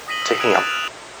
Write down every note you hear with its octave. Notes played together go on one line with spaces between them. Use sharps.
D#6 A#6 B6 D#7 F#7 G7
E6
D#6 E6 F#6 G#6 D7 F7
F#6 A6 E7
F6 F#6 F7